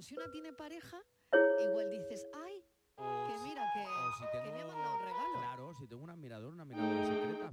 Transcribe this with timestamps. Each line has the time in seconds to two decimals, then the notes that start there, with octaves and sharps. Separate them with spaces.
0.17 B4
1.33 E4 G#4 C#5 E5
3.00 G#4
3.57 G#5
3.88 D#6
4.23 D#5
4.74 A#4
5.12 B4
6.74 A3 D#4 G#4 G5